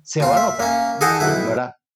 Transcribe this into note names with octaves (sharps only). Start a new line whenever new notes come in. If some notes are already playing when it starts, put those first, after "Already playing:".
A#2 F4
E5
A#3 C#4
G#4 A4 D#5 F#5 G5 A5
B1 E4 B4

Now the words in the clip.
Se va a notar, ¿verdad?